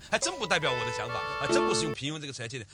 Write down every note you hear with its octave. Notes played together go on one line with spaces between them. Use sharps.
C#5 B5
A4 B4
A4 D5 C#6 F6
A3 F4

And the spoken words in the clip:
还真不代表我的想法，还真不是用平庸这个词来界定。